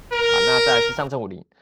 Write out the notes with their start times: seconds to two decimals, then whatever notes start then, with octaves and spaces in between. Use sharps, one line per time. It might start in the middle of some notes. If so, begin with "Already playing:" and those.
0.12 A#4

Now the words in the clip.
啊，那再来是上证五零，